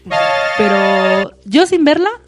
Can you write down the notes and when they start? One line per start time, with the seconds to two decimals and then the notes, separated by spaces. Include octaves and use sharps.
0.10 C#5 D#5 F5 A5 F6 A6